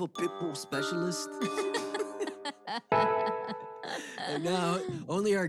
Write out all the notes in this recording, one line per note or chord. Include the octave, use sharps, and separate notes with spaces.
G2 D6
D4 D#4 G4 D#6 F6 F#6
G#2 D6 D#7
A4 B4 E5 G#5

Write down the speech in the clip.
a pit bull specialist?" And no, only our